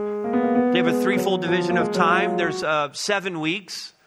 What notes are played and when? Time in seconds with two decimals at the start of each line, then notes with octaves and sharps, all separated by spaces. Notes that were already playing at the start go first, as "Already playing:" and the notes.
Already playing: G#3
0.24 A#3
0.33 B3
0.43 A#3
0.55 B3
0.86 G#3
1.16 F#3
1.47 F3
1.70 A#3
1.79 G#3
1.95 F#3
2.09 F4
2.41 F#4